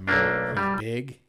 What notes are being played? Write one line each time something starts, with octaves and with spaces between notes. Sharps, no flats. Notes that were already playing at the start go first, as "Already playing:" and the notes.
B1 A3 A#3 D4
G3